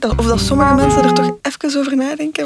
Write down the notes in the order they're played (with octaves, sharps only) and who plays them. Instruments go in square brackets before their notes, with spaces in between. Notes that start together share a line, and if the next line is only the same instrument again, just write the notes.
[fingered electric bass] C2
A#1 F#2 G3
[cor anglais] C#4
[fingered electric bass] G#1 D#2 C3 [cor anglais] G#4
[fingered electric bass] F3 B3